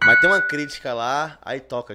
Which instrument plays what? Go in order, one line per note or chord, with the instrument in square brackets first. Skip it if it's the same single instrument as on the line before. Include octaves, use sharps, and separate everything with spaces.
[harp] F#6 B6 C#7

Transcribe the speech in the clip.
Mas tem uma crítica lá, aí toca